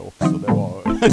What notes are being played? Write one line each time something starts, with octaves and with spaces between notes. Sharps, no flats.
D3 E3 F#3 C4 D#4
A2 D3 F3 G3 A3 B3
A3 C4 E4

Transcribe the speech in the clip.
också. Det var